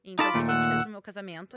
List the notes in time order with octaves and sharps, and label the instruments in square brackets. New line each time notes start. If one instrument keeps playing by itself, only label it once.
[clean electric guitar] D#4 A4 A5 [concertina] F4 B5 D6
[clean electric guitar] D#2 A#2 A3
[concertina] F#5 E6